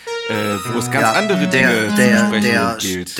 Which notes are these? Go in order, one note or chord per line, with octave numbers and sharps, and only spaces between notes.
A#4
E6
D#6
B2
E5
F#3
F#6
G#3
G#4